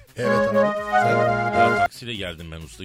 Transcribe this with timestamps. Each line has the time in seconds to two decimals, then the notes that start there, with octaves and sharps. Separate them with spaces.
0.24 G#3 C#5
0.50 G#3 C#5
0.63 D#5
0.75 G#3
0.92 F#5
1.01 A#2 F5
1.18 D#5
1.26 G#3 F5
1.52 A#2 F5